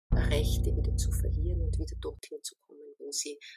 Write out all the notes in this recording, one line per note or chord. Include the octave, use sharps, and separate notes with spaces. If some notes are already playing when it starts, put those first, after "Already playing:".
F1 A#1